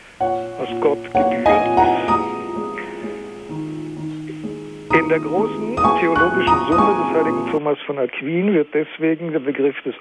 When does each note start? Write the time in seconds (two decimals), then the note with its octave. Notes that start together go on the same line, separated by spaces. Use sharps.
0.20 A#2 C#5 F#5
0.68 A#2
1.15 A#3 C#5 F#5
1.46 D#5 G#5
1.62 A#2
1.77 F#5 A#5
2.08 G#3 A#5 D#6
2.56 G#3
3.03 G#3
3.49 D#3
3.96 D#3
4.44 G#3
4.90 D#3 A#5 D#6
5.38 G#3
5.77 D#6
5.84 G#3 G#5 C#6
6.16 C#6 F#6
6.32 A#2
6.47 A#5 D#6
6.72 D#6
6.78 G#3 G#5 C#6
7.25 A#2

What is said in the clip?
was Gott gebührt. In der großen theologischen Summe des heiligen Thomas von Aquin wird deswegen der Begriff des